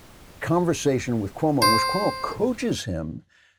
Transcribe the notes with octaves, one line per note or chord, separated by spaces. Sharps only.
C5